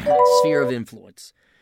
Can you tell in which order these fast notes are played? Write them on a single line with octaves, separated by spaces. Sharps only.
D5 F#5 B4 B5